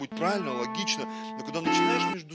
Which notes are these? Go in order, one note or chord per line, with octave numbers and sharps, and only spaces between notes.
A3
F3 C#4 D#4 F4 A4